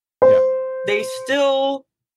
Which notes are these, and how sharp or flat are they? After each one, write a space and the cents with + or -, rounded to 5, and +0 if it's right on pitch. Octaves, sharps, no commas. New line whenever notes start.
C5 -10